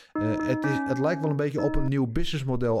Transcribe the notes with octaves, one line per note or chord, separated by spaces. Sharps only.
D#4
D#4
C#4
D#4